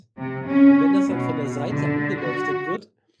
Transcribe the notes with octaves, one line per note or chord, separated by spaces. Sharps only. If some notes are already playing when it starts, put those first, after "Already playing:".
C3
C#4
B2
D3
F#4